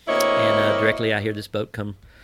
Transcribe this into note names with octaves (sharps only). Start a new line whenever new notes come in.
D2 A#3 C4 E4 C#5 D#5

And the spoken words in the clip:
And uh, directly I hear this boat come